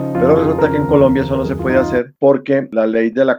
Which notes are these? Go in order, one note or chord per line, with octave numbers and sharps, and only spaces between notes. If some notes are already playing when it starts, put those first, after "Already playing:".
Already playing: C#3 F3 D#4
F2 F4
F2 G#4
C#3 A#4
D#2
F3
D#2
A#4
F#2 G#4
F4
F#2 D#4
F4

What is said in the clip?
Pero resulta que en Colombia eso no se puede hacer porque la ley de la